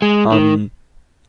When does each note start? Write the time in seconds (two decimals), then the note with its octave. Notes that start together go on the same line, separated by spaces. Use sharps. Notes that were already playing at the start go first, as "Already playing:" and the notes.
0.02 G#3
0.32 D#3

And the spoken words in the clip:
ähm,